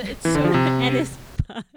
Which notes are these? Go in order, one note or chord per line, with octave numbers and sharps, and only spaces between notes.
E3
D3
F3
C3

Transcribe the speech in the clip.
it's so cute and his butt.